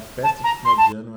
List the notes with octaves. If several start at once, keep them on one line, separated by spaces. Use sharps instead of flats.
A5
A#5
C6
A5